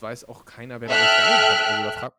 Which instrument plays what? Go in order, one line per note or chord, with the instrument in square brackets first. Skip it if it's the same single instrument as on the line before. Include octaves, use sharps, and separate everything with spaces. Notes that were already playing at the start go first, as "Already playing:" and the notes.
[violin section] A4 E5 G5 F6 F#6